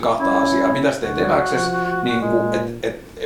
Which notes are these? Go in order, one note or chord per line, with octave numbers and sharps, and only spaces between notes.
C#4 E4
D2 F#4
F3
A#2 G#3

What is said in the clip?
kahta asiaa. Mitä sä teet eläksesi, niin kuin, et, et,